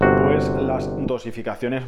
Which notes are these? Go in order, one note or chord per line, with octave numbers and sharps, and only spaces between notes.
G1 C3 F#4 C5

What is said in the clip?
pues las dosificaciones